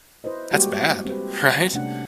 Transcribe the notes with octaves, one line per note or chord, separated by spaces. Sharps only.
E4 B4 C5 D#5
G3 G#3 A#3 F#4 G4
C4 G4 B4
C3 A3 C#4 D4 F#5